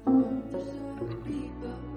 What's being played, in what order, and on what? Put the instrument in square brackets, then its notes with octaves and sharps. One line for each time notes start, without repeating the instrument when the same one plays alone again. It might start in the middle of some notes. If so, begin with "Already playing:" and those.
[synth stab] A#2 A#3 C4
F#3
A#2